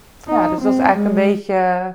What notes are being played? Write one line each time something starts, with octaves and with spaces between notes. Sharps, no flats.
D#4
C4
G#3